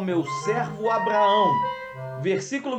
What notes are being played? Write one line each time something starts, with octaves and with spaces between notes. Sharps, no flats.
C#3
C6
D#3
A#5
B5
C5
C3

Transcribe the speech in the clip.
meu servo Abraão. Versículo